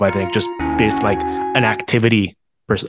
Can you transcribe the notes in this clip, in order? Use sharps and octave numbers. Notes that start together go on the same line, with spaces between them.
F4 A#5 C#7
D#2 C#4 E4 G#5
F#4